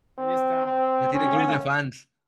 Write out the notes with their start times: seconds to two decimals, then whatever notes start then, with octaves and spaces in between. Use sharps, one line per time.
0.18 C4
0.66 C4
1.13 C#4